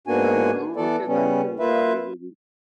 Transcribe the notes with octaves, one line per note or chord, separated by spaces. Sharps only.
G#2 A#3 B3 D4 F#4 G#5
E3 B3 A4 D5
C#3 G3 B3 C#4
A#3 F4 B4 E5